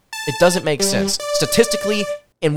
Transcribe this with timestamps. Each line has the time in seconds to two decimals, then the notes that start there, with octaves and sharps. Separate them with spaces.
0.13 A5
0.79 G3
1.20 D5